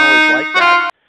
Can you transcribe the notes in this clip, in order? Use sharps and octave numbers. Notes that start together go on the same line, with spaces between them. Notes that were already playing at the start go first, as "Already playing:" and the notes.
Already playing: D#4
F#4
F4